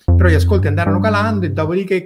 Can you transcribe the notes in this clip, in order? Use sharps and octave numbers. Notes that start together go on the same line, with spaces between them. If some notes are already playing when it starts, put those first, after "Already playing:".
F2
G2
G2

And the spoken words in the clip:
però gli ascolti andarono calando e dopodiché